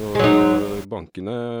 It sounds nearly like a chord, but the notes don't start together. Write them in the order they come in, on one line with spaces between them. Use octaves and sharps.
G#3 F#3 D#4